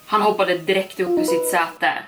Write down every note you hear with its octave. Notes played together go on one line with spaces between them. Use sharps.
F4
D#4
B4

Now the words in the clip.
Han hoppade direkt upp ur sitt säte